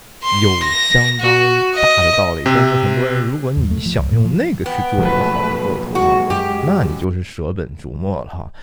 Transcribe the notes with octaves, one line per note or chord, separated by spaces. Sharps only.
C6
A#6
F#4
D#5
C3 C4
E2
A3
F3
C#2
A#2
F3
B3 G5
B2 F3 F#3 A3 B4
G#3 F#4
F#2 G4